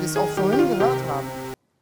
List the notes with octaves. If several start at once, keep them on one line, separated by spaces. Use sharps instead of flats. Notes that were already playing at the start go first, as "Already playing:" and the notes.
Already playing: D#3
G#4
D#3 G4
G4
F4
C3 G4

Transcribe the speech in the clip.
wir es auch vorhin gehört haben,